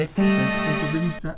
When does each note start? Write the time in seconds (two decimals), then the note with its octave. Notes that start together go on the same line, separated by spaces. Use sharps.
0.17 G3 A3 D#5